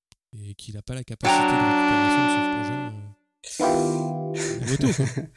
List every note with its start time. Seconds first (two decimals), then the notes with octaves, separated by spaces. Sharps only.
1.25 F#3 D4 G5 A#5
3.60 D#3 B3 E4 F4 G4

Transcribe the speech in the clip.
Et qu'il a pas la capacité de récupération de son frangin. euh, moto, quoi.